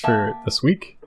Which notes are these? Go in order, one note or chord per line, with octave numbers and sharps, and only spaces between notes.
A#3 E5 G5 A5